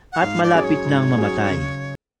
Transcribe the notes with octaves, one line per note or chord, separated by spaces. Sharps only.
F#5
G#2 F5
D5
F#3 C#4 G#4
C#5
G#2
F#3 C#4 G#4
C#3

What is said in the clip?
at malapit ng mamatay.